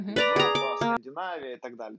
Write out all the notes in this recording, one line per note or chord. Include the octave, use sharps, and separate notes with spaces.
B4 D5 A#5
G#4 A#5
D6
A#3